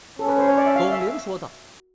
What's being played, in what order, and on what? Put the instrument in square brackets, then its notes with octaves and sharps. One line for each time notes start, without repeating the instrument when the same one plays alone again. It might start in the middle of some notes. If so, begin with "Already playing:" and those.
[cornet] C#4 [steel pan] A4
[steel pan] B4
C5
C#5
D5
E5
F5
E5